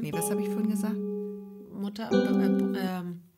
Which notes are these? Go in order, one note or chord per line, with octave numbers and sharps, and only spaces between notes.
G3 G#4
G3 B3 C4 G4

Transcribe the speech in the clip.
Nee, was habe ich vorhin gesagt? Mutter, äh, ähm,